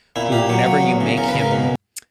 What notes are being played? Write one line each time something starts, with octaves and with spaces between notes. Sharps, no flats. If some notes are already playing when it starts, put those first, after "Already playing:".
A#2 E4
A#2 G4
F#3
F#3
E2
C#3
C#3 A#4
B4
C#3
A#4
B2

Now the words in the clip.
who, whenever you make him,